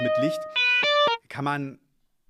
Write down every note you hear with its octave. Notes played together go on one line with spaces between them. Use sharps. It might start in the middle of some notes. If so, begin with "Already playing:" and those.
Already playing: D#5
B4
D5
A#4